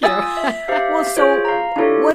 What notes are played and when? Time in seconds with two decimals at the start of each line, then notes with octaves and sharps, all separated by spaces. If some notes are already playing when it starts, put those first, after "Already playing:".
0.03 F4 G#5 D#6 E6 A6
0.37 E5
0.68 G4 C5 E5 F5
1.16 F4 G#4 C5 C#5
1.45 F5 A#5
1.76 D4 E4 F4 G4 A4 C#5